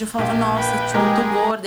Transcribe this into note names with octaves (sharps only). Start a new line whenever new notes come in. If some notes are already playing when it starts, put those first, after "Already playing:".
A#1 G4
B4 G5
G#3 G4 G#4 A#4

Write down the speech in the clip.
Eu falava, nossa, tipo, tô gorda.